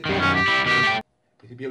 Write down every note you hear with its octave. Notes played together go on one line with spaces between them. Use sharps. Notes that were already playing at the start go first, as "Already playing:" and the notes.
F#2 D#3
C#4
G4
G3 E4
B2 D#3 G4
A3 G5